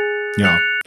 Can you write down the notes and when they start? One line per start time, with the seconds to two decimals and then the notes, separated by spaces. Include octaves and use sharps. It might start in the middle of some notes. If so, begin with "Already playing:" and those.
Already playing: G#4 F#6 A6 C#7 F7
0.44 F#6 A6 C#7 F7